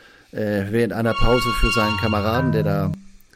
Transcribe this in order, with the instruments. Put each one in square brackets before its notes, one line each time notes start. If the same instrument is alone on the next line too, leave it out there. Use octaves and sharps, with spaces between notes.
[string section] C#6 F6
[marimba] F#2
D#3 B5